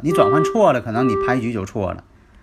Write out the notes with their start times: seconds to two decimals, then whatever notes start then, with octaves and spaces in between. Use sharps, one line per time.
0.09 G4
0.95 G4